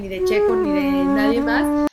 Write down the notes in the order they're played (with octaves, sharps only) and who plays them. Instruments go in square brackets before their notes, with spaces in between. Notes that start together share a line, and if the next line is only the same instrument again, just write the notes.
[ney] F#4
G#4
F#4
D4
C#4
C#4
D4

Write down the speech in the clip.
ni de Checo ni de nadie más,